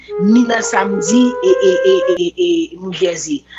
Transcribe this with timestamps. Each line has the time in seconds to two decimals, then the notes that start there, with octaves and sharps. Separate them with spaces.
0.09 G#4
0.30 A#4
0.57 A#4
0.76 A4
0.91 G#4
1.06 B4
1.46 C5
2.01 C#5